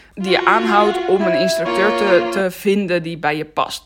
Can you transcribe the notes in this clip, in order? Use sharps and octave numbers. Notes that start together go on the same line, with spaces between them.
F4 F#4
E4
A#3 F4 C#5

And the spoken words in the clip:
die je aanhoudt om een instructeur te, te vinden die bij je past.